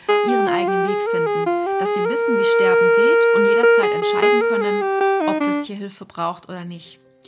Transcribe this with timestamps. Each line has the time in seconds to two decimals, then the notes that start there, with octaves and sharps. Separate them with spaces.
0.09 G#4
0.28 G4
0.48 F4
0.68 G4
0.88 G#4
1.07 A#4
1.27 G#4
1.46 F4
1.66 G4
1.85 G#4
2.06 A#4
3.63 A#4
3.83 G#4
4.02 G#4
4.22 G#4
4.41 A#4
4.62 G#4
4.81 G4
5.01 G4
5.21 D#4
5.40 D4